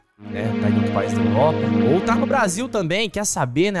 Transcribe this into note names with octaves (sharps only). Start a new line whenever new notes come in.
G#2 A#3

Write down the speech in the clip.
né, tá em outro país da Europa ou tá no Brasil também, quer saber, né,